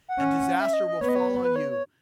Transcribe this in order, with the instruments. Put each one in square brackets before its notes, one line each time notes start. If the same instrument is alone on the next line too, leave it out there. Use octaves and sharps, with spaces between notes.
[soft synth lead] F#5
[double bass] C#4
[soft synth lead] E5
D#5
D#5
[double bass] B3 [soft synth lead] C#5
[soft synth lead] D#5
C#5
B4
C#5
C#5